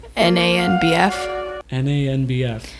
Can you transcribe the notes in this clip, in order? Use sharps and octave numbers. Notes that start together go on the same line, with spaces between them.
A#3 F4
F5 F#5
F#4 D5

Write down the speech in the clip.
NANBF. NANBF.